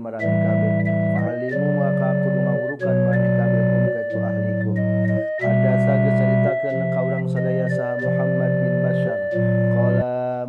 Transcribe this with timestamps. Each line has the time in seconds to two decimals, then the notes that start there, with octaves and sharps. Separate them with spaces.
0.20 A2 E3 G3 E5
0.86 E5
1.19 D#5
1.51 C#3 F#3 D5
2.82 B2 F#3 C#5
3.13 D5
4.12 A2 F#3
4.77 D#5
5.08 D#5
5.41 B2 G3 E5
6.71 C3 F3
7.37 D#5
7.70 D5
8.02 C3 F3 D5
9.33 A#2 F#3